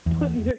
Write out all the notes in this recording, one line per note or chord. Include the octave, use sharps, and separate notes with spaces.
E2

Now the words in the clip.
putting